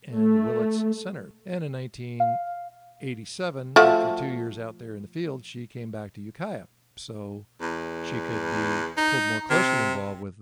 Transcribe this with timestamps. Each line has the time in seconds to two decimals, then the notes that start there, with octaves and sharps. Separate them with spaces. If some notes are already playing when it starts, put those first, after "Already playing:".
0.14 A3
2.20 F5
3.76 F3 A3 F#4
7.61 E2
8.98 D#4
9.50 C3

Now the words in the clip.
and Willits Center. And in 1987, after two years out there in the field, she came back to Ukiah. So she could be more closely involved with